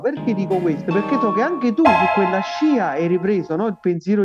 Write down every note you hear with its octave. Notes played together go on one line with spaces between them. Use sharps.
A#1 D#3 G#3
D#1 F#3
D#3 G3 A5 C#6
E5 F5 G#5 A5 C6